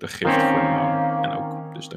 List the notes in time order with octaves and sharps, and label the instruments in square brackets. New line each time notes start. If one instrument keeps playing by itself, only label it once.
[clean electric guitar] D#3 C4 C#4 [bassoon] A#3